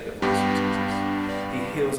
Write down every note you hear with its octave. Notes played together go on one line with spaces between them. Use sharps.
G2 G3 B3 D4 G4
D5